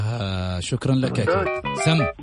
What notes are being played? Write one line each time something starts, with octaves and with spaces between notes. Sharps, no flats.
B1
A4 A#4
F#4 D#5 G5
C#2 B4 B5
G4 E5 F5 G5
G#4 D5 E5 G5